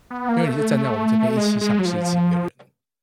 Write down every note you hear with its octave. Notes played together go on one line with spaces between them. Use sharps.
B3
A#3
A3
G#3
G#3
F#3
F3